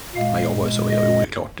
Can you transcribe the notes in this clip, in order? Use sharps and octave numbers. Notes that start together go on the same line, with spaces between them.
A#2 G#3 F5
D#5